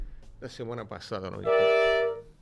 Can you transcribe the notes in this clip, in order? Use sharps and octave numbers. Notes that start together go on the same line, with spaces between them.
G4 A#4 D5 E5